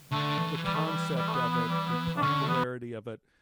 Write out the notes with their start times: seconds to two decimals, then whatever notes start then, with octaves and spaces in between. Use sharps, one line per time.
0.11 D3 A3
0.37 E3
0.64 E3 G3
0.75 A3
0.86 G3
1.17 E3 G3
1.28 A3
1.34 B3
1.52 B3
1.70 G3
1.87 B3
2.17 D4
2.22 D3 C#4
2.42 A3
2.48 E3 B3